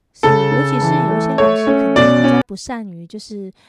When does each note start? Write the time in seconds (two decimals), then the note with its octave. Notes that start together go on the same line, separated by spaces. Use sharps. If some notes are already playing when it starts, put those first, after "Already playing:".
0.23 C#3 A4
0.52 C#3
0.81 E3
1.09 A3
1.38 A3 C#5
1.67 C#4
1.96 B2 D5
2.24 C#4